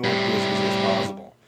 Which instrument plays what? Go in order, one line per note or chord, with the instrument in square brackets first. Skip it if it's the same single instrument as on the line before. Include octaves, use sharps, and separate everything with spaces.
[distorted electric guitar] A2 C3 [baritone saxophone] G3